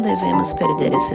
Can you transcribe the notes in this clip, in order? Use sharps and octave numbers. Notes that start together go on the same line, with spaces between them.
A5
A#5
D#3 A5 B5
A#5 C6
F#3 B3 D4
A#5 C6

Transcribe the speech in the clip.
devemos perder essa